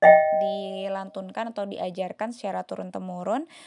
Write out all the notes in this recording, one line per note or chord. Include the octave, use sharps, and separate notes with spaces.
D#5 E5 G5